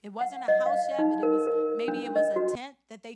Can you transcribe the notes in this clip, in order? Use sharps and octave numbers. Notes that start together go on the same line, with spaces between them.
F#5
D#5
F5
D#4
A#4
A#4
D4
D#5
F#4